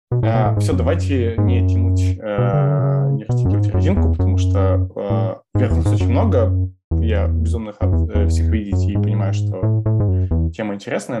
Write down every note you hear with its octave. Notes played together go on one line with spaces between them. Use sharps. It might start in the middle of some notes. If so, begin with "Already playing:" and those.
B2
A2
B2
A2
G#2
F#2
E2
F#2
G#2
F#2
B2
D3
C#3
D3
B2
C#3
B2
F#2
G#2
F#2
E2
F#2
A2
G#2
E2
G#2
F#2
E2
F#2
E2
E2
F#2
G#2
A2
G#2
A2
A2
G#2
F#2
E2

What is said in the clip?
Э, все, давайте не тянуть, э, не растягивать резинку, потому что вверх очень много. Я безумно рад э, всех видеть и понимаю, что тема интересная.